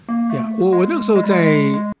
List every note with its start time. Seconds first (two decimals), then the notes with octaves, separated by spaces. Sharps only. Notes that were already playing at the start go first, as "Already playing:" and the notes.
0.09 A#3
0.30 A3
0.73 G#3
1.16 G#3
1.23 G3
1.31 G#3
1.44 G#3
1.74 G#3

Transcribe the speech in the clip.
呀、yeah，我我那个时候在